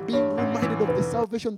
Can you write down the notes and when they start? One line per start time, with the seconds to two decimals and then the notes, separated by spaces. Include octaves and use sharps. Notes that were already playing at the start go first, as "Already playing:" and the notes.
Already playing: A1 E3 G3
0.13 G2 C#5
0.38 A1
0.62 E3
0.88 F1 B4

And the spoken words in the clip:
being reminded of the salvation